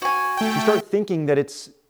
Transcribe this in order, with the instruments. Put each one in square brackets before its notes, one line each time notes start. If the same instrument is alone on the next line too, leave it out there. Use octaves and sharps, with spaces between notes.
[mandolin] F#4 G#5
[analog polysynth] A3 G5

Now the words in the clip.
to start thinking that it's